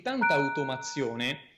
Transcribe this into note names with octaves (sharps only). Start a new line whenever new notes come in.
A#5 F#6 D7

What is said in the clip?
tanta automazione